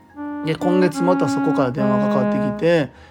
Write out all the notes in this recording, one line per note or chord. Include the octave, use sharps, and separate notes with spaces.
D4
D4
C#4
G#3